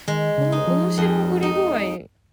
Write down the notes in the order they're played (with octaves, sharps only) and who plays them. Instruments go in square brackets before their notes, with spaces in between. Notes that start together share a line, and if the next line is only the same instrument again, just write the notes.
[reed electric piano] D#3 [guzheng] G#3
[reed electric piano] C#3
[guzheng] D#4
[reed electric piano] F3
[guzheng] F2
D#4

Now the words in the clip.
この面白売れ具合